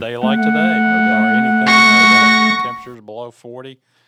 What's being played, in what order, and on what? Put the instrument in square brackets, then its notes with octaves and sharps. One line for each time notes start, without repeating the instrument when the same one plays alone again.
[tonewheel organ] A3 [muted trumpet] F#5
[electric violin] C#6 A#6